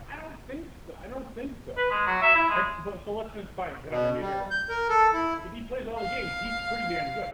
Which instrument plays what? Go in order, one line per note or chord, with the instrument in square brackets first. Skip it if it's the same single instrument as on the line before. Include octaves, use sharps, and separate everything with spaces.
[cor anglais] B4
G#3
F#3
E5
E4
G#3
[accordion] B2
G3
G6
A#4
A4
E4
[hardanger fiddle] F5